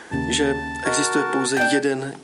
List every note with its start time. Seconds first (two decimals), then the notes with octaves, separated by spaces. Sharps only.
0.11 D#2 C#3 A5
0.85 F#4 A#4 D#5 G#6
1.57 D4 D5 G5 G6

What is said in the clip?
že existuje pouze jeden